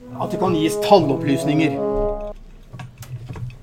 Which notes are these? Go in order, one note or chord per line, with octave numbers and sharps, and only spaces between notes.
G#3
E3
C#3
G#3